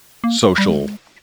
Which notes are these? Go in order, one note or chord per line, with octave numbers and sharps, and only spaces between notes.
A#3
G3
G#3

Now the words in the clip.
social